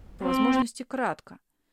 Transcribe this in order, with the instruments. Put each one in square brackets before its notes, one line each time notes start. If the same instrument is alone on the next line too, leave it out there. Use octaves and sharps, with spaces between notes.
[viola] C4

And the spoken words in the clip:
по возможности кратко,